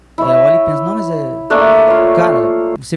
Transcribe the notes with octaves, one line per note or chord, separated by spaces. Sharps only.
E4 C#5
A3 A#3 D4
F4 C#5